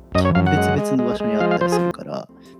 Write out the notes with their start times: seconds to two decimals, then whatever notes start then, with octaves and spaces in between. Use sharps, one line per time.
0.15 F#2 D#5
0.25 C#5
0.35 F#2 F5
0.47 F#5
0.57 G#3
0.78 G#3
0.99 G#3
1.20 G#3
1.40 F3 F5
1.51 F5
1.61 F3 C5
1.72 G#4